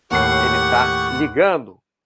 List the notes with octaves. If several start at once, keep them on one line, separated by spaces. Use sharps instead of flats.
D#2 A2 G4 F#5 C#6 C7